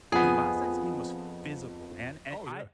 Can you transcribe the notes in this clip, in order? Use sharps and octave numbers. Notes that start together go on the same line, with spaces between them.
F2 B3 G#4 G#5